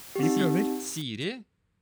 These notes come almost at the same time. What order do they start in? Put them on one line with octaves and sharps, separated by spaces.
G4 C4 D#4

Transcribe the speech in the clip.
vi prøver. Siri